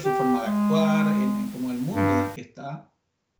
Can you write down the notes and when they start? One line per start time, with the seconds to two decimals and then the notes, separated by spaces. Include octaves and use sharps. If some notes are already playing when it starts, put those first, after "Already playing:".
0.05 G4
0.46 G#3
1.94 G2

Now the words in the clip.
su forma de actuar, en, como el mundo en el que está,